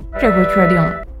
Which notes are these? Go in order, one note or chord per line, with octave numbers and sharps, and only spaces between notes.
G3 B4 E5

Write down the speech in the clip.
这回确定了，